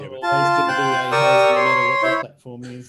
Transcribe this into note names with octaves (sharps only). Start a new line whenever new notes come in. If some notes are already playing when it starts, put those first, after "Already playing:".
F4 A5
C5 G5 F#6
G4 A#4 D5 C#6 D#6 E6
C#5 C6
E4 C5 C#5